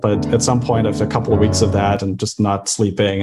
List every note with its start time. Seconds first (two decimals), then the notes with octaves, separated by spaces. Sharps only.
0.13 E2 D3 A3
0.71 E2 D3 A3
1.30 F#1 F#2 D3 F#3 C#4